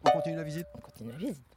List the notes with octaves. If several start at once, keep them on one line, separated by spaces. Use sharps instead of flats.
D5 D#5 F#5